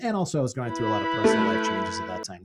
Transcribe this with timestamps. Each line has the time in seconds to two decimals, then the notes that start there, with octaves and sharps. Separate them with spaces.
0.67 E4 B4
1.24 A3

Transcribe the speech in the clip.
And also I was going through a lot of personal life changes at that time